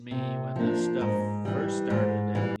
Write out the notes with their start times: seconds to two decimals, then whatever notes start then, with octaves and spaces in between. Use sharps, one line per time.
0.11 C3
0.56 F3 A#3 D4
1.01 G#2
1.45 E3 G3
1.90 G#2
2.35 E3 G3